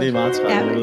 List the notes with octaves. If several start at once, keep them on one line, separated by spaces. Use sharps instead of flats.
F#4 C5
F#4
D#4
D4 A#4
C4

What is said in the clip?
det er meget træt, ja, jeg ved.